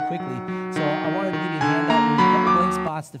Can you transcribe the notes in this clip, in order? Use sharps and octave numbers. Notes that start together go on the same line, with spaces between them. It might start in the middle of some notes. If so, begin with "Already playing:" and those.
Already playing: D#3 F#5
F#3
F#3
D#3
D#3
D#3
D3 G#5
A#3 A#5
F#3 B5
D#2 D6